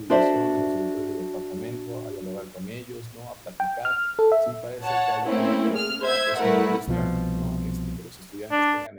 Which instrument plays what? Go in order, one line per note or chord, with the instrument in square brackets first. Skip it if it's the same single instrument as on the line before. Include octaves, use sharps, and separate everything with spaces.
[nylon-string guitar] D4 F#4 A4 C5 D5 E5
[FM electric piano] G5
F6
A4
E5
[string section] C#5 F#5 A5
A3 A#3 C4 C#4 E4
G#4 F6
C5 E5 G#6
G3 A3 E4 A#4 B4 F#5
[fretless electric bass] C2 B2 F3
[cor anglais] D4